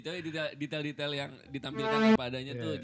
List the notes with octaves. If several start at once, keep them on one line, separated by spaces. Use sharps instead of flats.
A3